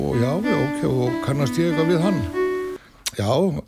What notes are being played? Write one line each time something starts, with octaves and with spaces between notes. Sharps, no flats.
B3
D4
E4
B3
D4
E4
F#4